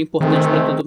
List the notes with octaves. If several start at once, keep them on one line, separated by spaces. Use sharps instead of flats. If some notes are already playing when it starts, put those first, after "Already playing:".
C3 D#3 G#3 A3 C4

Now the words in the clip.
importante para todo